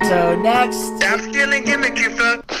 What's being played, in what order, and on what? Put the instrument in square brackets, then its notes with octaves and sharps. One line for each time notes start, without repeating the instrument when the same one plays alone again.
[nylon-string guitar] G#3 G4 [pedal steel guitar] A3 F#4 A#5
[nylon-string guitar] A#3 C#4 D5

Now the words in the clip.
So next, Stop stealing gimmicks, you fuck.